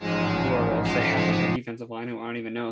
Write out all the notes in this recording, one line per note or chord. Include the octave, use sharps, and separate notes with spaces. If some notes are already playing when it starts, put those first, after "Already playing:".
Already playing: A1 G#2 F3 G#3
A1
G#2 F3
A1 G#3
A3
G#2 F3 G#3
G#3